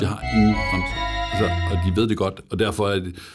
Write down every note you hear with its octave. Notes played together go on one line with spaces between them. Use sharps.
B1 E5 F#5 C7
F#1 C#4 B5 C#7
G#1 E4 F5 A#6
F2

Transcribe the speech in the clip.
De har ingen fremtid. Altså, og de ved det godt, og derfor er det,